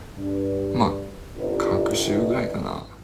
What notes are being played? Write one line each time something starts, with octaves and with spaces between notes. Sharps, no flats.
G2
G1 C2